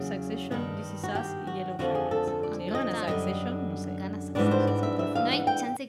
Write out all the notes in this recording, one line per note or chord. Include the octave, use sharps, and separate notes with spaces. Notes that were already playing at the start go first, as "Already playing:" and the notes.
Already playing: E2 C#3 F#3
G2 D#3 G3
F#4
G4
F#4
F2 D3 F3 F#4
G#4
A4
A4
D5
D#5
F#2 D3 G3 D#5
G#2 E3 G3 B3 D4 D5
C5
D5
E5
E5
F5
F#5
G5